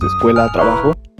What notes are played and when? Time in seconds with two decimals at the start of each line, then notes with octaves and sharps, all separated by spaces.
0.01 F#2 D#6
0.36 D1 G#5 F6
0.59 E4 B4 A#5 C#6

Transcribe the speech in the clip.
de escuela, trabajo,